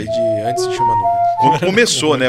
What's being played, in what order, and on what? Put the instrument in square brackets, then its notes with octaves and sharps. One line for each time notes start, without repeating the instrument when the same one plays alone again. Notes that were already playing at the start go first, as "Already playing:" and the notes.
[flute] E5
F5
F#4
A#5
F5
A5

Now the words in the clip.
Desde antes de chamar nuvem. Quando começou, né?